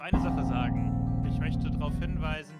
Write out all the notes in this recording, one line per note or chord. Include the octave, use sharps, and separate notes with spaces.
D#1 A#1 G#2 C4